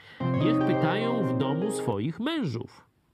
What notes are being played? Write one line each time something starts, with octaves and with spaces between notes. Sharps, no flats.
C3 F3 C4 C5
C#5
D#4 D#5
G4 G5
C5
A#4
C4 C5
C4 C5
A#4
G#4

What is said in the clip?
niech pytają w domu swoich mężów